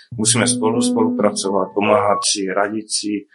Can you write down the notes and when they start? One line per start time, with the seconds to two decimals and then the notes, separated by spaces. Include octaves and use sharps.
0.12 A#2
0.41 B3
0.75 B3
1.20 G#3
1.45 A5
1.86 B4
2.02 C#6